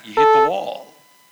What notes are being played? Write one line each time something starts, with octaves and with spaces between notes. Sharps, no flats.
A4